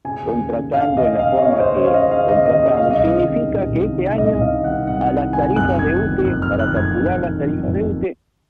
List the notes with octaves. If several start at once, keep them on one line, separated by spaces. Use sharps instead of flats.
C#3 G#5
D#2
D#2
C#3
C#3 F5
D#2
D#5
D#2
F5
C#3
D#5
C#3 C#5
D#2 C5
D#2 C#5
F5
C#3 D#5
C#3 F5
D#2 D#5
D#2 D#5
C#3 D#5
C2 F5
D#5
C2
D#3
C3
C2
C2
D#3
C3
C2 D#5
C2
F5
D#3
F#5
C3
C2 F#5
C2
D#3
G#5
C3
F#1 F#6
F#1
G#6
D#3
F2
F#1 F#6
F#1 F6
D#3 F#6
F2 G#6
F#1
F#1
D#3
F2
F#1